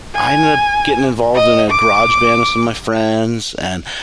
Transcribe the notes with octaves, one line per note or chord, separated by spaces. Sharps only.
G#5
D#5
D6